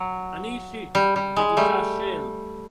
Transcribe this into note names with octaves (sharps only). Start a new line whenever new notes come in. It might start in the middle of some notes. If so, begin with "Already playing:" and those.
Already playing: F#3
G3
G3
G#3
G3 A3